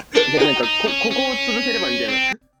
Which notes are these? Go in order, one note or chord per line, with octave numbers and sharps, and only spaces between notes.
D4
D#4
D#4
C#4
C#4
C4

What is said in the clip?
いや、なんかこ、ここを潰せればみたいな。